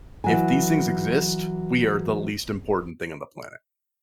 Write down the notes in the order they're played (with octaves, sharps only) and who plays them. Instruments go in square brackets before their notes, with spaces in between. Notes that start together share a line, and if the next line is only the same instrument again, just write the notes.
[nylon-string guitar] E3 F#3 G#5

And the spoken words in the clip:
if these things exist, we are the least important thing on the planet.